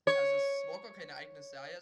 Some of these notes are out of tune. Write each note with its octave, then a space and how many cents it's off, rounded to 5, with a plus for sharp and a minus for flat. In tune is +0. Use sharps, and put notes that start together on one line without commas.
C#5 +5